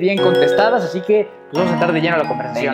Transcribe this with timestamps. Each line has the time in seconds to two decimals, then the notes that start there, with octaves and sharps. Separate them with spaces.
0.17 C#3 F#3 C#4 F#4 B4
0.35 B4
0.52 C#5
1.55 D#3 A#3 D#4 A#5
1.78 B5
2.01 A#5
2.24 G#5